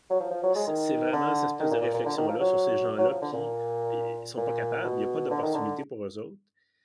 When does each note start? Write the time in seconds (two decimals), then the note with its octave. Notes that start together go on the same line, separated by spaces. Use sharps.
0.11 F#3
0.20 F3
0.31 F3
0.43 F#3
0.55 G#3
0.67 D#3
1.13 D3
1.59 D#3
1.71 A#2
1.82 A#2
1.94 A#2
2.06 D3
2.17 D#3
2.28 F3
2.40 F#3
2.98 F#3
3.10 F3
3.22 D3
3.33 A#2
4.37 A#2
4.84 B2
5.30 D3
5.42 D#3
5.55 D3